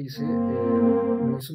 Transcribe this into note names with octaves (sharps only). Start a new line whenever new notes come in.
G2 A#3 C4